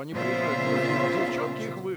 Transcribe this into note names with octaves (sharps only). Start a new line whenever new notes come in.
A#2 C#3 B3 F4 C5 E5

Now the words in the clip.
они приезжают Ну, туда, видимо, дев- плохо девчонки их вы-